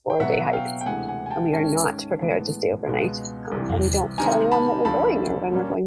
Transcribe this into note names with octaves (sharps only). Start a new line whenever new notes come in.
G5
B2 F#3 B3 E5 F#5
F5 G5
G5
D2 C3 E3 G#3 F#5 G#5
F#5 G#5
G#5
G5 A5
G#2 D#3 G#3 C#4 G5 A5
A2 E3 G#3 B3
C#2 B2 G#3 B3
C2 C3 E3
C3 D#3 G#3 C4 G#5 A#5
A5 B5
D#2 D3 F3 A5 B5
A#2 G3 A#3 C#4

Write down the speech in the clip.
for day hikes, and we are not prepared to stay overnight, um, and we Mhm. don't tell anyone that we're going or when we're going